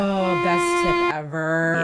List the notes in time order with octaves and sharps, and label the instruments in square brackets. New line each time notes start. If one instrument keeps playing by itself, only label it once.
[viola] F4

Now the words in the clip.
Oh, best tip ever.